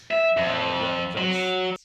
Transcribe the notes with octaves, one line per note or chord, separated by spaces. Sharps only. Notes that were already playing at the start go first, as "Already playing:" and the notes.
E5
F2
F#3